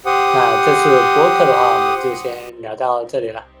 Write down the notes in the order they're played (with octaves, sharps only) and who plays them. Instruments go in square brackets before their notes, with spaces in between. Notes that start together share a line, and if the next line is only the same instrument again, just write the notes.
[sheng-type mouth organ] G4 C5 F#5 D#6